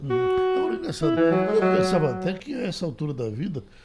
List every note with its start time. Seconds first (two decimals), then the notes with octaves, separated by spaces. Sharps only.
0.10 F#4
1.02 E4
1.16 E3
1.31 F#3
1.47 G#3
1.62 F#3
1.77 F#3